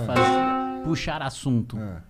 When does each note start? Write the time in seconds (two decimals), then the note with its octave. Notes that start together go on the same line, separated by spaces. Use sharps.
0.16 C4 F#4